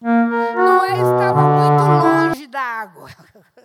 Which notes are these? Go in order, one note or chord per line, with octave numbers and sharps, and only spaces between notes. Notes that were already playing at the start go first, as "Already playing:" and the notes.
A#3
A#4
F#4
B2
D3
E4